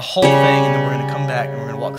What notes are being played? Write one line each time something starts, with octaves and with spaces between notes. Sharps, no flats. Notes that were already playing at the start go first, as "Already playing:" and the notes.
C#3 G3 C#5